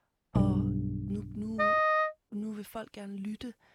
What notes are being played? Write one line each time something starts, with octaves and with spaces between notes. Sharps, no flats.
B1 G2
D#5